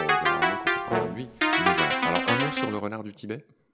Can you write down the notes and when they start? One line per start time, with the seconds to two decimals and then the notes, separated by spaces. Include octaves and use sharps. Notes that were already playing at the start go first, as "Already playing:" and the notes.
Already playing: G4 A4
0.09 F#4 G#4
0.25 F4 G4
0.42 E4 F#4
0.67 F4 G4
0.91 A#2 F#3 A3
1.41 D#4 F4
1.53 E4 F#4
1.66 F4 G4
1.78 E4 F#4
1.90 C4
2.02 B3
2.15 C4
2.28 B3 C#4
2.40 C4
2.57 C4